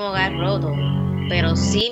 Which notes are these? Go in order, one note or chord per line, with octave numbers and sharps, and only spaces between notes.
D#2 C#3 E3
F#2 C#3 F#3
F2 C3 G3